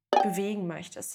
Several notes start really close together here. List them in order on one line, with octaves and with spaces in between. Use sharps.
D5 G#5 G5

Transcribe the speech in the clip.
bewegen möchtest.